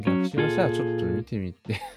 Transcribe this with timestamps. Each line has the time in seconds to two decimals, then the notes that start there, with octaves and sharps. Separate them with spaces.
0.07 F#3 C#4
0.37 A#2 F4 G#4 A4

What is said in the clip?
逆襲のシャアちょっと見てみて